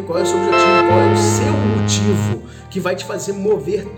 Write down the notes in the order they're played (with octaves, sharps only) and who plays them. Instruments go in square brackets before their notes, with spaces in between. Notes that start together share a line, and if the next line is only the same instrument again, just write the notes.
[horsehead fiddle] F4 A4
[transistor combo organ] C5 E5 E6
G#2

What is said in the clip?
qual é o seu objetivo, qual é o seu motivo que vai te fazer mover